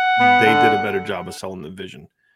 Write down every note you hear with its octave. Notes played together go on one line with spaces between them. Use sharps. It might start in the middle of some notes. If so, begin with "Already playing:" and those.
Already playing: F#5
B3
D3